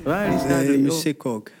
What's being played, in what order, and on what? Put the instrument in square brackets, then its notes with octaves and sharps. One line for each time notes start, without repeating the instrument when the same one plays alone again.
[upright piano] E2 D3 F3 C4 F4 [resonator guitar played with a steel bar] E4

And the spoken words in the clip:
Veldig Det er musikk òg.